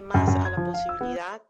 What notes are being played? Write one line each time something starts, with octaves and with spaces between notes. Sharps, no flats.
F#2
F#2
G#6
F3
F5
E6
B3